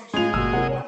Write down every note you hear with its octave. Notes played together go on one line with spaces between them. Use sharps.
A2 G#3 C#4 F4 G#4 D#5 F7
G1 A#2 F#4 E6
C3 A#4 C#5 F#5